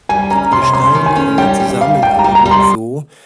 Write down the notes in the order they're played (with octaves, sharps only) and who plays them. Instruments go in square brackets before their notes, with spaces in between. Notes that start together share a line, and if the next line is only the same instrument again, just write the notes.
[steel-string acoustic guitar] G3 [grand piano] G#5
[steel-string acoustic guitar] C#4 [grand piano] A#5
[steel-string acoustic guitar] C3 [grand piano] C6
[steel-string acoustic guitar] C#4 [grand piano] C6
[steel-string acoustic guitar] D#3
[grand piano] G#5
[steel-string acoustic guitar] C#4
[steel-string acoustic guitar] G3 [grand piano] G5
[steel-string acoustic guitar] G3
[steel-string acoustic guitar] G3 [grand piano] F5
[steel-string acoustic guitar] G3 [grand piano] G5
[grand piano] A#5
[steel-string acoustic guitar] G3
[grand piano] A#5
[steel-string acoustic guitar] G3
[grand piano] C6